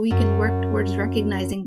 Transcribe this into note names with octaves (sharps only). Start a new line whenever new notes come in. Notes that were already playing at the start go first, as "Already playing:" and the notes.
F#2